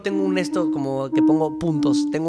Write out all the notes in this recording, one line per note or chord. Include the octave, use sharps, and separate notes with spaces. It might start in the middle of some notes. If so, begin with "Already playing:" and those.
D#4
D4
D#4
D#4
D4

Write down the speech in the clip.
tengo un esto como que pongo puntos. Tengo